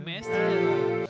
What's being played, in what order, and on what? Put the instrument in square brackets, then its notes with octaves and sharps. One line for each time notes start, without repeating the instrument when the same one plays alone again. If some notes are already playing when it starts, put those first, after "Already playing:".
[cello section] A#2 F3 F4 G4 A4